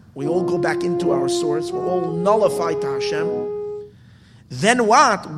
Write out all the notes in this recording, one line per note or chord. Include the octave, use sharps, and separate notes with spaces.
B2 F#3 B3 D#4 F4
D#2 C#3 F3
F#2 F3 G#3 F#4
G#4
C#3 F#3 B3 D#4
B2 G#3 B3 D#4